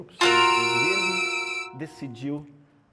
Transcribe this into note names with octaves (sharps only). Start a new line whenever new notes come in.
F4 F#4 A#4 E6 D7